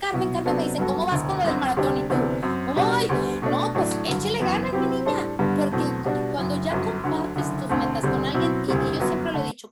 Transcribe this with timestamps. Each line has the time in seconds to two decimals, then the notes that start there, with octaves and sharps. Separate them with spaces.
0.12 C2 B2 F#3 B3
0.45 C3 F#3 B3 D4 A4
0.78 G2 F#3 B3 F#4 A4
1.11 E1 D2 D3
1.44 G1 F#2 F#3 C4 F#4
1.76 D2 C3 G3 D4 G4
2.10 D2 C3 E3 B3 D4
2.42 F#2 F#3 C4
2.76 B2 G3 D4 F#4
3.09 D2 D3 G3 B3
3.42 B2 A3 D4
3.75 A1 A2 F#3 A3 D4
4.07 G2 D3 F#3
4.39 F#1 F#2 E3 B3
4.73 C3 F#3 C4 E4 G4
5.05 A2 G3 D4 A4 C5
5.39 G2 D3 G3 B3
5.71 E2 B2 F#3 A3 C4
6.04 B2 G3 D4 F#4
6.37 F#1 F#2 F#3
6.71 G1 F#2 F#3
7.03 D2 D3 F#3
7.36 F#1 F#2 D3
7.69 E1 D2 D3 A3 C4
8.02 E1 D2 D3 G3 C4
8.34 B2 F#3 C4 E4
8.68 E1 D2 C3 G3
9.00 G1 F#2 F#3 B3
9.34 D3 A3